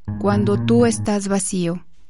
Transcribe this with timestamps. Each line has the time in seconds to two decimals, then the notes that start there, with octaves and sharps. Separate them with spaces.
0.08 G#2
0.32 A#2
0.55 A#2
0.79 G#2